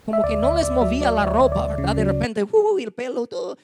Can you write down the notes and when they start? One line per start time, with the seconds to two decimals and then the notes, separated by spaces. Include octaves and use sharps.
0.13 E5
0.24 D2 D5
0.43 D2 E5
0.63 D2 D5
0.81 F#3 E5
1.01 F#3 D5
1.21 D2
1.27 C#5
1.40 D2
1.52 D5
1.60 D2
1.78 C#3
1.98 F#3